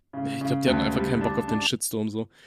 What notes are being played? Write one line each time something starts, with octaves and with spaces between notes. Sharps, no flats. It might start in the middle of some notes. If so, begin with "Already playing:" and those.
C#3
C#3
D2
G3
D4
D4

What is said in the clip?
Ich glaube, die hatten einfach keinen Bock auf den Shitstorm so.